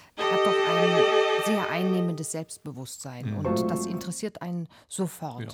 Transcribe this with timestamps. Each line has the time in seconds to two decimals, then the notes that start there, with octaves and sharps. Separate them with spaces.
0.18 G4 A4 D#5
3.45 G#1 F#3 A3 F4 C5 C#6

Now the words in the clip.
hat doch ein sehr einnehmendes Selbstbewusstsein mhm. und das interessiert einen sofort.